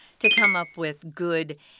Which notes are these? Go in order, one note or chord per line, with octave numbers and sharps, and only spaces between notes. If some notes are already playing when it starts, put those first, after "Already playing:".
D#7
G7
C7
C#7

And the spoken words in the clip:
to come up with good